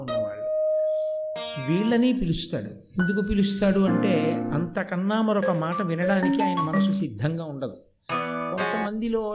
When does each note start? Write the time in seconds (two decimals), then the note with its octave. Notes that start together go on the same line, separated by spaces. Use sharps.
0.08 D#5
1.36 A#3
2.99 F#6
3.86 A#2 C4 D4 F4
5.43 C5
5.72 D6
6.02 C#5
6.23 C#4
6.40 A5
6.57 C#6
6.73 G3
8.09 E3 B3 D5
8.58 F3 G#3 C#4 F#4